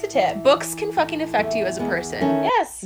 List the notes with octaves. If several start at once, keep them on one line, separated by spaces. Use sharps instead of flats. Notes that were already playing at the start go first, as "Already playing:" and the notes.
Already playing: A2
E3
E3
A2
E2 A3
E2 G#3 B3
D#3 A3 C#4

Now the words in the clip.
the tip. Books can fucking affect you as a person. Yes.